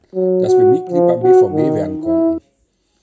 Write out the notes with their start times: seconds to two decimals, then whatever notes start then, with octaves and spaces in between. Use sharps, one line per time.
0.15 F#3
0.46 F#4
0.89 F3
1.23 F#4
1.52 D#3
2.02 E4